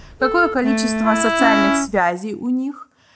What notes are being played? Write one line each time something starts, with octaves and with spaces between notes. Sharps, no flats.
A4
A3
E4
C#4